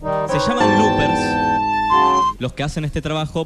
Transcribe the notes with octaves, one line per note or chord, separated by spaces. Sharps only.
D#3 G3 D#4
C4 D#4 B4 C#5
E2 G#2 F#3 G5 A5
C#3 F#3 C6